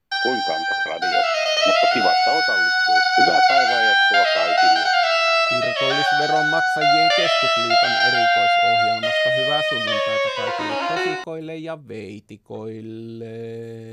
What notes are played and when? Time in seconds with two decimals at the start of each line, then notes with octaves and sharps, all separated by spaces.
0.12 G5
1.02 F#5
1.12 F5
1.23 E5
1.34 D#5
1.46 D#5
1.57 D#5
1.61 E5
1.75 F5
1.91 F#5
3.49 F5
3.58 F#5
3.68 G5
4.14 F5
4.25 D#5
4.36 E5
4.47 F5
4.57 F#5
4.75 G5
4.85 F#5
4.93 F5
5.03 E5
5.47 E5
5.62 D#5
5.76 C#5
5.91 G5
6.07 F#5
6.21 F#5
6.36 F#5
6.81 F5
7.10 D5
7.18 D#5
7.25 E5
7.70 F5
7.84 G5
8.00 G5
8.15 F5
9.03 D#5
9.87 D5
9.92 C#5
10.27 C5
10.37 B4
10.48 F4
10.59 D#4
10.70 C#4
10.81 F4
10.96 F#4